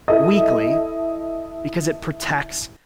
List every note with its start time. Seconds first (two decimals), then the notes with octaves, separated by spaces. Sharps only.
0.08 E4 A4 D#5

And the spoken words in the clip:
weekly because it protects